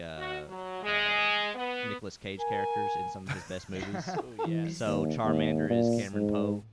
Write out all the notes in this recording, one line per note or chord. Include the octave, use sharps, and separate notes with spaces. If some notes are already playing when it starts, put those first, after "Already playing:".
F#4
F#3
G#3
B3
A#4 G#5
E3
D#2
D#2
A#2
G#2